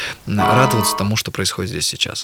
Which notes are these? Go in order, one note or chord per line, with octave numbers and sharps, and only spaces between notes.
G#3 A3 D#4 F#5 B5 C#6 F6